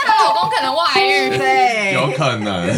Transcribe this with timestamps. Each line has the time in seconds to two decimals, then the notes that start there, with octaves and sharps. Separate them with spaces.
0.09 A5
0.96 G4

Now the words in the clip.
有可能。